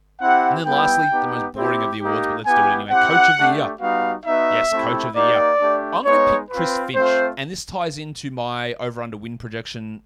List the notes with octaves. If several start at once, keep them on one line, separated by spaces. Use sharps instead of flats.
C4 E4 G4 F#5
G3 B3 E4 G5
B3 D#4 G4
C4 E4 G4
A#3 D#4 G4
B3 E4 G4 G#5
C4 E4 G4 F#5
A3 D4 G4
G3 B3 D#4 F#4 F5
B3 D#4 F#4 E5
A3 C4 E4 G4
A#3 D#4 G4 D5
A3 D4 G4
G#3 B3 D#4 C#5
C4 F4 B4
A3 C4 F4 C5